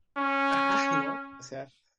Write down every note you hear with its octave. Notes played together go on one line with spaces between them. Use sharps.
C#4